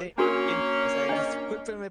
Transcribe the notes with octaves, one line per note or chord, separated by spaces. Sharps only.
A#3 C#4 D4 F#4 A#4
D4 D#5